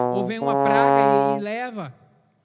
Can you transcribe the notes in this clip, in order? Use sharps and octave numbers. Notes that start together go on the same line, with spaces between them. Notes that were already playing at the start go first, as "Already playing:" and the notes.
Already playing: B2
C#3